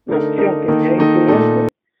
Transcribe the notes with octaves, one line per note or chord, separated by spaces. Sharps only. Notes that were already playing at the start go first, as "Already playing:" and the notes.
D3 A3 D#4 A#4
D3 A3 D#4 A#4
D#3 A#3 D#4 A4
D#3 A#3 D#4 A4
A#2 A3 D#4 A4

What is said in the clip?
la acción que sea imprudente,